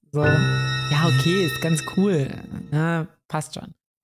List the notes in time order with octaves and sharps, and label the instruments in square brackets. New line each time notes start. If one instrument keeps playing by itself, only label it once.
[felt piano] C2 E7 [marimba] C3 F#6 A6 [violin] E6 A#6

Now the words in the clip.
So, ja, Mhm. okay, ist ganz cool. Na, passt schon.